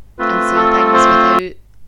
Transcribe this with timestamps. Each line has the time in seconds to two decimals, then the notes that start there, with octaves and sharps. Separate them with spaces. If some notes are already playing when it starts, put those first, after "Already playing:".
0.19 A3 C4 F4 B4
0.56 A4
0.94 C5